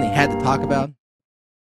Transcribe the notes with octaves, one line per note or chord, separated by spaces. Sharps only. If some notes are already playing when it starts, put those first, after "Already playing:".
Already playing: G2 F5
G3 A#3
G2
G3 A#3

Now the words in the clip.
They had to talk about.